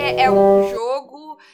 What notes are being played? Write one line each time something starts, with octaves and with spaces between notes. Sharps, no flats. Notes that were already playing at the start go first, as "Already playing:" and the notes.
Already playing: E2 B2
G3 G4